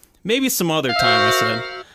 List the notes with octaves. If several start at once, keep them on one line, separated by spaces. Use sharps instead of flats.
F#4 A#4 C5 E5 F5